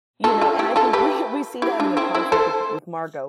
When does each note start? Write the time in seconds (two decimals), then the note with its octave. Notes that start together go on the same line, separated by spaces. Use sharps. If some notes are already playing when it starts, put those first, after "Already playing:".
0.24 F4 A4
0.41 F4 A4
0.59 E4 G4
0.76 F4 A4
0.93 G4 B4
1.62 E4 G4
1.80 D4 F4
1.97 C4 E4
2.15 C4 E4
2.32 A4 C5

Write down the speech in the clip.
you know, and I think we we see that in the conflict with with Margot,